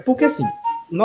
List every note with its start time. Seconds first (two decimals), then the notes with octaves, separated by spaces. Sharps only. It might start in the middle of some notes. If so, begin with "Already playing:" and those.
0.20 A#4
0.41 G#5
0.64 A#5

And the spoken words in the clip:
porque assim, na